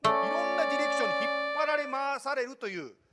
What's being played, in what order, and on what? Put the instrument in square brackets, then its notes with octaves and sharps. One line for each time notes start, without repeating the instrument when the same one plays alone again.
[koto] A3 [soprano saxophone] C#4 [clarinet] D5